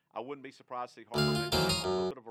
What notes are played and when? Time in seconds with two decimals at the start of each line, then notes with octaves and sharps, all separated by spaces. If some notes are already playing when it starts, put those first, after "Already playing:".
1.14 D2 D3 F5
1.35 F4
1.52 D#3 E3 F#3 A#3 A4 C5
1.69 C#5 A#5 C6 D#6
1.84 F#2